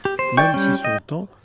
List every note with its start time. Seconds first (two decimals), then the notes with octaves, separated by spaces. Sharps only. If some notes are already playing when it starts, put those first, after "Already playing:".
0.05 G4
0.19 C5
0.37 D5 G5 C#6
0.54 G3 C#4
0.84 D#5